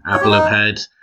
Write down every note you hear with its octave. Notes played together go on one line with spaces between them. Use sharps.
C#5
G4
D#4